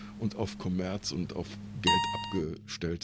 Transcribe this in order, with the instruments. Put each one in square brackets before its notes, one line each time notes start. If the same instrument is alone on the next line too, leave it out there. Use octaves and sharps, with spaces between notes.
[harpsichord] A#5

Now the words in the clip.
und auf Kommerz und auf Geld abgestellt.